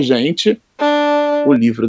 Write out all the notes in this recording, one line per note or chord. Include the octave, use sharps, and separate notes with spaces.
D4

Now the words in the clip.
gente o livro